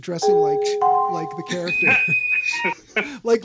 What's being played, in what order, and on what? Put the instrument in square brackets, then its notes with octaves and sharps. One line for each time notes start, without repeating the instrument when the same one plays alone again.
[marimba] G#4 G5
F#5 G5 C6
[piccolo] D#7
A#5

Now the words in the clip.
dressing like like the character. like